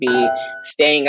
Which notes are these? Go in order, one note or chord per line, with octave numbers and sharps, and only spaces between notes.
F#6
G5
E5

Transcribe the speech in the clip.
be staying